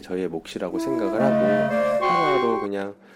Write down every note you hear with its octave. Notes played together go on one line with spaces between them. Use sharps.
E4
C#3 A3 D#5
A#3 C5 D5
F#4 G5 C6 C#6
G4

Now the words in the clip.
저희의 몫이라고 생각을 하고 하루하루 그냥